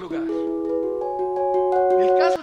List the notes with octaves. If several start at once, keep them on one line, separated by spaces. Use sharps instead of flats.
E4
G#4 B4
E4
G#4 B4
F#4
C#5 G#5
F#4
C#5 G#5
F#4
C#5 F#5
F#4
C#5 F#5